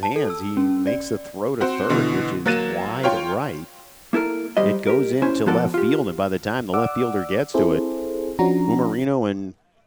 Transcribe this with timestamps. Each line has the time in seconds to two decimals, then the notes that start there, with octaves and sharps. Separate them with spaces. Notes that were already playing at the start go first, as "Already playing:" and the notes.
0.03 A5
0.16 A4
0.30 E6
0.57 C#4
0.87 D5
1.61 C4 F#4 C5
1.89 B2 D3 E3
2.46 F#3 A#3 F#6 A6 D#7 E7
3.03 F4 C#5 G5 C6
4.13 A#3 E4 A4 A#4
4.57 G3 G4 C5 D#5
4.87 G4 A#4
5.22 C#4 E4 C5 G#5
5.46 F3 B3 F#4 A4 A#4 D5
5.74 F4 G4
6.74 D5 F#5 D6 E6
7.54 C4 E4 G#4 A4 C5
8.39 F3 C#4 D4 F#4 A#5